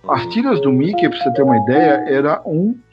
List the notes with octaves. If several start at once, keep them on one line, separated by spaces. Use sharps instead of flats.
F4 A#5
G#4 C#5
F4 F5
F5
A#4 C#5
G#5
D#4 F#5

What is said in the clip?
As tiras do Mickey, para você ter uma ideia, era um